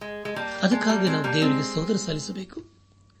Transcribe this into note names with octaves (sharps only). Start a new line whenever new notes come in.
G#3
G#3
G3 A#3
G#3
G3 A#3
G#3 C4
G3 A#3
G#3 C4